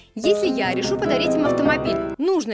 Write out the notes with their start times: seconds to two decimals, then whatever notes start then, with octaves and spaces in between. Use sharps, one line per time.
0.24 G#3 D#5
0.44 C4
0.64 B2
0.84 C#2
1.05 G#3 E4 E5
1.24 C4 D#5
1.45 B2 D5
1.65 C#2 D#5
1.85 G3 E4 E5